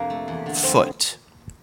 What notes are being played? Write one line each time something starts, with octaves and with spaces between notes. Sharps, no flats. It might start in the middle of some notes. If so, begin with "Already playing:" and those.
Already playing: F2 C3 A#3 D4
A3
E2
D3
F2 C4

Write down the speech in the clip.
foot.